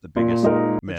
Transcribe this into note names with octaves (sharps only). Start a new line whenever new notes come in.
A#2
G#3 D#4 A#4